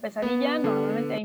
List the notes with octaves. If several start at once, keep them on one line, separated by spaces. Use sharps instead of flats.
B3
D3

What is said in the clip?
pesadilla normalmente hay